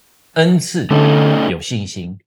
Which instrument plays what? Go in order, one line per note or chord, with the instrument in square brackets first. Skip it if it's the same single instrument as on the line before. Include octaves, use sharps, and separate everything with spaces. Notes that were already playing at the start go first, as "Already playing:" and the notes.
[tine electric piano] D3 [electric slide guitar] A3 C#4 D#4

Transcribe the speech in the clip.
恩赐有信心。